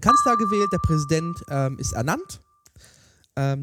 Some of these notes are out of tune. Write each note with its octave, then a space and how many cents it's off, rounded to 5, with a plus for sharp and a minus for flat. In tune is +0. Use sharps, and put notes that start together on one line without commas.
D6 +10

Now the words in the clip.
Kanzler gewählt, der Präsident ähm, ist ernannt. Ähm,